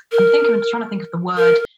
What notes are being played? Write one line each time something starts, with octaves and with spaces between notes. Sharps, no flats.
A#4
A#4